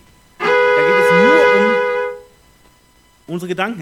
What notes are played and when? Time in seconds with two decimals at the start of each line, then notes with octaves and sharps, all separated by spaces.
0.40 G#4 B4